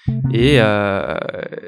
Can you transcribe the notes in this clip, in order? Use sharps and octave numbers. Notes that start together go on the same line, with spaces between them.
C3 A3
C3 A#3
C2 B3
C4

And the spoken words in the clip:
et euh,